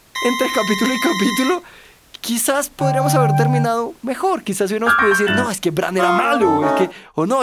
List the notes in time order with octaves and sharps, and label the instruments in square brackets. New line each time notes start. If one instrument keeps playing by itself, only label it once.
[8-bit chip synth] C6 A#6 B6
[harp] D3 [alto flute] G5
[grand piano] D6 E6 F6 G6 G#6
C6 C#6 G6 A6 A#6 D7
C#6 G6
G2 E4 F#6 A6 E7 F#7
[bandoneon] F4 F5 C6 C#6 D#6
A#3
F#2 A4
A3 C#4 D#4 F#4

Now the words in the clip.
entre capítulo y capítulo, quizás podríamos haber terminado mejor. Quizás hubiéramos podido decir, no, es que Bran era malo, o es que, o no,